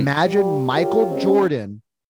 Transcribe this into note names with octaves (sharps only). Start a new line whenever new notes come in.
A#2 G3
F#3 F4 G4 A#4
G#3 C4 C#4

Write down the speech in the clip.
Imagine Michael Jordan